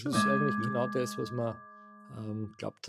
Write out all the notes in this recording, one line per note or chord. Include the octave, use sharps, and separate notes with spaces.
G#3 D#5 E5 D6 G6 G#6